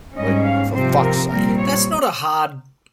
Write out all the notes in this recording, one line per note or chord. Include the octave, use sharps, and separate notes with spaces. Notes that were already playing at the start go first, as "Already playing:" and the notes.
G#2 G3 C#4 D#5
F5
C3 F3 C4 C5
A#4
A#2 G3 C4 A#4
C#5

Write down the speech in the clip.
Like for fuck's sake, That's not a hard.